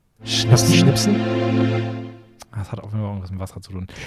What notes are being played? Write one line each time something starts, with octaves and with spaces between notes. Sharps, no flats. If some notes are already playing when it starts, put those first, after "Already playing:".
A2 C4 F4